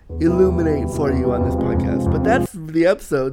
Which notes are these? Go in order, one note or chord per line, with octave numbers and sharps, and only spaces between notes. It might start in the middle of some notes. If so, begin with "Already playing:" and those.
E2
B2 G3 B3 E4
E2
B2 G3 B3 E4
E2
B2 G3 B3 E4
E2
B2 G3 B3 E4
F2
C3 F3 G#3
F2
C3 F3 G#3
F2
C3 F3 G#3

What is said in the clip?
illuminate for you on this podcast. But that's the episode.